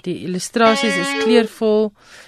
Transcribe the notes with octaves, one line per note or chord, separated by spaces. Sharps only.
C#4
A4